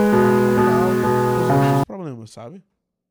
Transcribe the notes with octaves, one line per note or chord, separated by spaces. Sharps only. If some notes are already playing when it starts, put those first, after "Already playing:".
Already playing: G#3 B4
B2
B2
B2
C#3